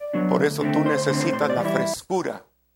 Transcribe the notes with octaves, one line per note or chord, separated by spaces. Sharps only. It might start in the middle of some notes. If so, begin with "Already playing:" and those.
Already playing: D5
F#3 B3 D4
D2
D3 A3 C4
D2 C5
C5
D3 A3 C4 C5
C5
A2 C5
D5
E3 G3
E4